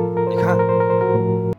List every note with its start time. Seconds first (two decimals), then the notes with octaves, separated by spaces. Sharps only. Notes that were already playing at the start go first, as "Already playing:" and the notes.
Already playing: A2 F3 F4 A4 A#4
0.17 A#4
0.27 C5
0.38 A2 F3 A#4
0.49 C5
0.59 A#4
0.69 C5
0.80 A#4
0.90 C5
1.01 F#4 A#4
1.14 A2
1.20 F3